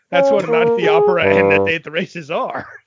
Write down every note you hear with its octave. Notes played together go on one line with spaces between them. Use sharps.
C#4
A#3
G#4
G2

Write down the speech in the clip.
That's what a night at the opera and that day at the races are,